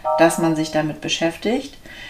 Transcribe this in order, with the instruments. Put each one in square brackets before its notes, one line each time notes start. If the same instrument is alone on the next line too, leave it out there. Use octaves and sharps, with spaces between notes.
[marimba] D#5 F#5 G5 A#5 D6 E6